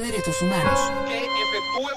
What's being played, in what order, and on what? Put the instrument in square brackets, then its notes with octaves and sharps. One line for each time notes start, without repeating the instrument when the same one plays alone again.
[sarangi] C5
[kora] C#4 B4 C#5
[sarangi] C6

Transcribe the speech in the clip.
derechos humanos. Que efectúe